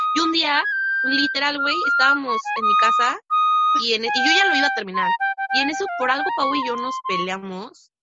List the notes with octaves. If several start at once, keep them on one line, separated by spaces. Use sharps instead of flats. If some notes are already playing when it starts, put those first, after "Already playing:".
Already playing: D#6
G6
G#6
G6
F6
D#6
F6
C#6
G#5
C#6
D#6
D#6
G#5
G5
C6
A#5
G5
G5
G5
G#5
G5
G5
F5
G#5
G5
G5
A#5
C#6
C6
A#5
C6
C6
C#6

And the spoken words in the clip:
Y un día, literal, güey, estábamos en mi casa y, en, e, y yo ya lo iba a terminar. Y en eso, por algo, Pau y yo nos peleamos.